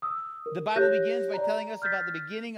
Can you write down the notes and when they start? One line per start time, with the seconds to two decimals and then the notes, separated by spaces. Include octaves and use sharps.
0.02 D#6 E6
0.46 A#4
0.76 G4 C#5 F#6 G6 A#6
1.34 D5 A#5
1.82 F6 G6 A6 B6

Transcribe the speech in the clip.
The Bible begins by telling us about the beginning